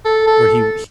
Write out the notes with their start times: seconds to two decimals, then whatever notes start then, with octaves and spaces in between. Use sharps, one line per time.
0.05 A4
0.27 A4